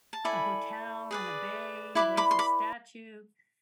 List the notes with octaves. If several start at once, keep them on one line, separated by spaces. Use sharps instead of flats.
A5
E4 A4 D5 G#5 B5
G#4 B4 D5
E4 B4 D5 B5 D6
B5 D6
C6
B5 D6